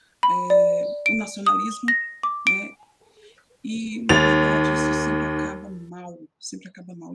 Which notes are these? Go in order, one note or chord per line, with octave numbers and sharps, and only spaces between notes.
B5
D5
D7
D#6
A#6
D6
D7
D#2 A6 F7